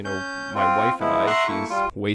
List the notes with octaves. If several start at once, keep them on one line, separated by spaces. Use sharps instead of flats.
C#4 G6
C4 F4
F3 G#3 B3 E4
E5 F#5 A#5 C6 C#6 F#6
A3 A#3 E4 C#6
G3 F4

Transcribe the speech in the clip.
know my wife and I she's way